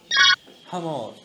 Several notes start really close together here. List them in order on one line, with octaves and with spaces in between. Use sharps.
A#6 G#6 C#6 F#6